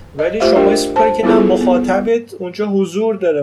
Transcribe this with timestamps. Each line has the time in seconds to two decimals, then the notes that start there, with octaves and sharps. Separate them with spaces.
0.19 D#5
0.40 A3 F4 G4 C5 E5 F5
0.56 D4 G4 A#4 D#5 G5
0.96 C5 A5
1.23 G3 B3 E4 F4 G#4 A4
1.61 B3